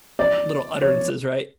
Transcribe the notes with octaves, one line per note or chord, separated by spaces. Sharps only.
D5
C#5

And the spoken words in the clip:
little utterances, right?